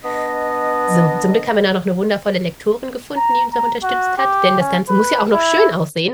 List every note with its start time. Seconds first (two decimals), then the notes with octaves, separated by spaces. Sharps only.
0.03 B3 D4 D#5
3.16 A#5
3.52 A#5
3.83 F#4
4.18 G4
4.60 C#4
4.89 B4
5.33 E4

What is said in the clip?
So, zum Glück haben wir da noch eine wundervolle Lektorin gefunden, die uns auch unterstützt hat, denn das Ganze muss ja auch noch schön aussehen.